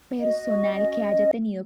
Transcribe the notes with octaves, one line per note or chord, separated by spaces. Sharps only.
F#4 D#5
C#4
C#4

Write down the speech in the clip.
personal que haya tenido